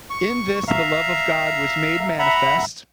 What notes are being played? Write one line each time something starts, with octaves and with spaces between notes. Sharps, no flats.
C#6
E5 F5 A#5
E5 F#5 A#5 B5